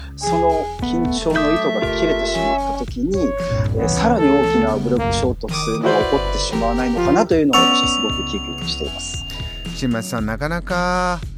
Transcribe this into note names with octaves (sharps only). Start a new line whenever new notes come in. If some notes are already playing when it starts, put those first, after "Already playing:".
G#4
A3 B3
E5 D6 D#6 G6
F4 G4 A#4
C#4
C#5
C2 G2 A#2
E3 B3 C#4
A3 C#4 A4
C#3 A3 B3
B1 F#2 A#3
D#3 D6 D#6
E4 F#4 B4 C5 D5
G1
G4 A#4
F3 F4
B3 C#4 D5 C#6 E6 F7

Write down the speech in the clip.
その緊張の糸が切れてしまった時に、えさらに大きな武力衝突というのが起こってしまわないのかなというのを私はすごく危惧しています。新町さんなかなか